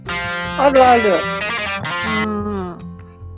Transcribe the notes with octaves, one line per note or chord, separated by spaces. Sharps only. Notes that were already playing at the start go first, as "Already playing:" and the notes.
F3
G3
F3
G3
G#3
A#3
G#3
G3
D#3
F3
D#3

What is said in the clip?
あるある。うーん。